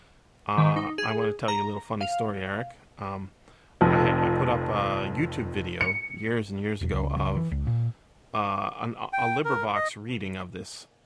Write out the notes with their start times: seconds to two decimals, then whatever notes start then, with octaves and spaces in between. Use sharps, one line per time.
0.58 D#3
0.76 D#4
0.98 G#4
1.48 A#5
2.01 F5
3.81 F1 F2 F3
5.81 C#7
6.81 E1
6.93 C#2
7.17 C#2
7.36 E3
7.51 C#2
7.67 A#2
9.13 G5
9.45 A#4
9.76 D#5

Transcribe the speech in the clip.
Uh, I want to tell you a little funny story, Eric. Um, I, I put up a YouTube video years and years ago of uh, an, a LibriVox reading of this